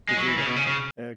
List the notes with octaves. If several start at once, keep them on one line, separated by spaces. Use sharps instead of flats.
G#3
F#3
E3
C#3
B2
C#3
C#3